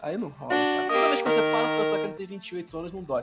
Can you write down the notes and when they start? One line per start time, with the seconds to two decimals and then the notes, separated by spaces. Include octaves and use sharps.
0.50 D4 F#4
0.89 A#3 G4 D#5
1.26 D#3 A#4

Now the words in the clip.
Aí não rola, cara. Toda vez que você para pra pensar que ele tem 28 anos, não dói.